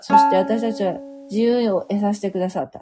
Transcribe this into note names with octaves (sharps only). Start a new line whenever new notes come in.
C#4 A5